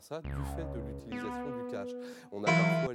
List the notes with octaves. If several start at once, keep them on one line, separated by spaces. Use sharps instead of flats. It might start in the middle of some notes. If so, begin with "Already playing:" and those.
C#2
B3
E3 F#3 E4 F4